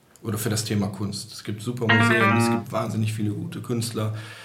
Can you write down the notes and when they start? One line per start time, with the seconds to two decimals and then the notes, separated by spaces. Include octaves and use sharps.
1.90 A#3
2.00 A#3
2.10 A3
2.21 G3
2.31 A#2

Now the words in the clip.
oder für das Thema Kunst. Es gibt super Museen, es gibt wahnsinnig viele gute Künstler.